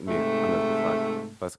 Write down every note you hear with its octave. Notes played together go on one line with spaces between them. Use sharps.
G#2 C3 A3